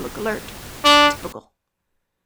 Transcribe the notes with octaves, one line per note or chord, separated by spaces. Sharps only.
D4